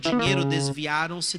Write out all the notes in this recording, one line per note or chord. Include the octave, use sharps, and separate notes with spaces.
E3
B3
A#3
C#3